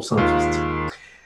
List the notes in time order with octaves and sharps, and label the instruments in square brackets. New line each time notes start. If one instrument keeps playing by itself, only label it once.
[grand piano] D#2 D#3 G#3 F4